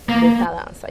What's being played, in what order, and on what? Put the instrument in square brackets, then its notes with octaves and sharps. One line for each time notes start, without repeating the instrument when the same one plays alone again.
[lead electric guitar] A#3